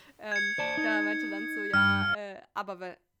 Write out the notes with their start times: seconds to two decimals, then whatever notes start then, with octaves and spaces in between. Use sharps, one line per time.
0.32 G#6 C#7
0.58 C5 D5 A5
0.77 D#4
1.74 G2 F6